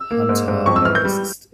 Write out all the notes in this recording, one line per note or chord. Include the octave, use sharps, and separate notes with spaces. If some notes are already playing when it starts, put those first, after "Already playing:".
Already playing: E6
A#3
G#2
G#2
F2 C#6
E6
E3 F6
G6
G3